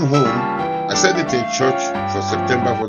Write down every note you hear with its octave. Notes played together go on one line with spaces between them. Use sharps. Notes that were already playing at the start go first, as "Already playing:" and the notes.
Already playing: C#3
E6
G3 A#3 C#4 F4
A5
E3 G5
G3 D4 A4 G5
E5
A3 F5
C#4 F4 C#5 G5
G2 G5
F3 A3 C#4
G3